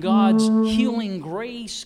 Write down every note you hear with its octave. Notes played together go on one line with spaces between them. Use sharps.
A3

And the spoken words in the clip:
God's healing grace